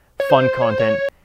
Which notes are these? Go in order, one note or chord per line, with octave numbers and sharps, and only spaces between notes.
C#5
C5
C#5
C5
C#5